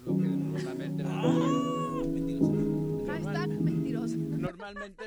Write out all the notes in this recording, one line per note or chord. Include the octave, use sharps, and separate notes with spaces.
D#3 F#3 C#4
C#3 E3 B3 E4 B4
F#2 D#3 G#3 D#4 G#4
D#2 C#3 E3